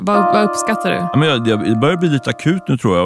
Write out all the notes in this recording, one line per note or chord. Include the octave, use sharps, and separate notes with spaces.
D#4 F4 D5 D#5